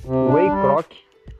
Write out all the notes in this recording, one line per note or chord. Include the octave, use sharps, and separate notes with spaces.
C3
D4
G3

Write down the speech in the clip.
Way Kroc